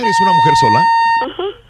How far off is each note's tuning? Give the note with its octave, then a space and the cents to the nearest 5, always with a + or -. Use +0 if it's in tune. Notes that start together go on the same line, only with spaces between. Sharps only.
A#5 -25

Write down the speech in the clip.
¿Eres una mujer sola? Ajá,